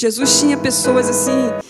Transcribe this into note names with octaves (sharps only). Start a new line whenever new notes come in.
G2 D#3 G#3 B3 E4 B4
G2 D#3 G#3 B3 E4 B4
B4
C#5 D#5